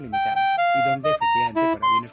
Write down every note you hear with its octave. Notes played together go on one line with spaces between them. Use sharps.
G5
G5
F5
D#5
A#5
E4
C6